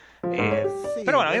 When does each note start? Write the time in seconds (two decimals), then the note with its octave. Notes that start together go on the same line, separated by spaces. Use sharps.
0.24 F3
0.38 G#2
0.51 C#5
0.64 G4
0.84 D5